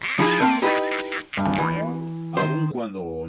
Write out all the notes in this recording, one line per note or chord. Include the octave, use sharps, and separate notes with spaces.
F3 D#4 E4 G#4
A3 A#3 C4
D#4 E4 G4 B4 D#5 B5
G2
E3
D#3 C5